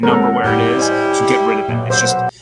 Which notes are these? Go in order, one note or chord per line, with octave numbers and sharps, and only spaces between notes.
D#3 G#3 C4 A4 A#4 C#5 F#5
A2 G3 E4
C5 D#5 G#5
B1 A#2 D#5
C5 F#5 E6